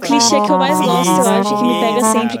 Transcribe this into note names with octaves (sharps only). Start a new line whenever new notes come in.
A#3
G#3
F#3
F#3
F3
F#3
G3
G#3
A3
A3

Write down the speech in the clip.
o clichê que eu mais O gosto, eu acho, O que me pega sempre, cara.